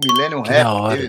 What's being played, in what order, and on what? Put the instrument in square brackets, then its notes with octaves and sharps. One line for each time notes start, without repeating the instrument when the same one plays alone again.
[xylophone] G7
C#6
G7